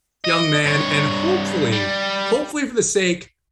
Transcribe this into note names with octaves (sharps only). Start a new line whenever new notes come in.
D#5
G2 C#5
G3